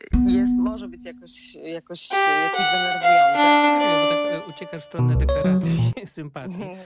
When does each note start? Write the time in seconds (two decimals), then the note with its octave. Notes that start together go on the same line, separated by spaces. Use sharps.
0.13 B3
2.12 G4
2.55 F#5
3.02 F5
3.36 D4
3.79 D5
4.99 B2
5.15 C2
5.29 C#5
5.44 F#3
5.64 E3
5.79 A#2